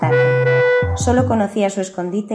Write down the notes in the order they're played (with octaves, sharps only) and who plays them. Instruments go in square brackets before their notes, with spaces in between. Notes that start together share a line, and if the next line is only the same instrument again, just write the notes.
[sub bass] B2
[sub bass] C3 [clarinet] B4
[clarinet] B4
[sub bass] F2
F2
G2